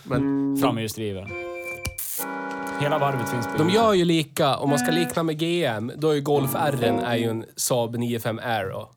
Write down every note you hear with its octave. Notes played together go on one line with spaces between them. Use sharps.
C#3
F4 C5 D7
E3 G3 C#4 A#4 B4
B3
A#2 C#3 E4 D5
E2 F#3 A#4 C#5 F5
B2